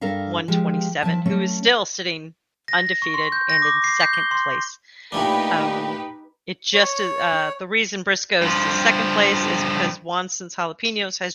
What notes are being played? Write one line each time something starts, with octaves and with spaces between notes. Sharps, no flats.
G2 A4 A#4 E5 F5
F3 G#3 G4
F3 E5 A5
F#3 A3 C#4
A#6
A#6
C#6
C6
G6
A#6
D6
C7
G6
G7
C6
A#2 A3 D4 D#4 G4 B4
C#5
G2 F3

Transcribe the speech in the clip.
127, who is still sitting undefeated and in second place. Um, it just is uh, the reason Briscoe's is second place is because Wanson's Jalapenos has